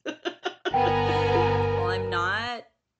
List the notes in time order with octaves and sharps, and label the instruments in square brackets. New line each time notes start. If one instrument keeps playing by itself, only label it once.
[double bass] G1 [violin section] B3 G#5 A#5 [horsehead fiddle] A#4 [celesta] G5